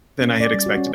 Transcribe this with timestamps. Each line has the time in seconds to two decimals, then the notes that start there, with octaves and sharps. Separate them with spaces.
0.21 C#4
0.40 D5
0.54 G3
0.66 F#4
0.78 C#4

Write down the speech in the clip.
than I had expected.